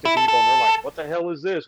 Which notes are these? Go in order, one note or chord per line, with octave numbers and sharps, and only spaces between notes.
E4
A4
A4